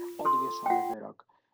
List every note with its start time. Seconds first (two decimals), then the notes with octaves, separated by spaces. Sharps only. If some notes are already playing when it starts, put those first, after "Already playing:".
Already playing: F4
0.25 A4 C6
0.66 G5
0.70 F4 F#5